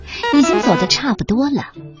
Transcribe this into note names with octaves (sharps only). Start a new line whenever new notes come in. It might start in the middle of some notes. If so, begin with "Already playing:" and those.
A#4
D4
E4
G#3
B3